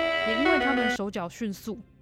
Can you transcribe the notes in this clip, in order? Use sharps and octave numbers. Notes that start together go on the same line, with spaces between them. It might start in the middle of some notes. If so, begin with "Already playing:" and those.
Already playing: E4
F#4
B3
B3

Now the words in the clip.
也因为他们手脚迅速，